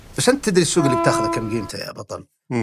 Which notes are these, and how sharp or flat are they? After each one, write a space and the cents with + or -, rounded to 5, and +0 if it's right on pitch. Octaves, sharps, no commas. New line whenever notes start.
E4 +30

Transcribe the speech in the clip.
بس أنت تدري السوق اللي بتاخذه كم قيمته يا بطل.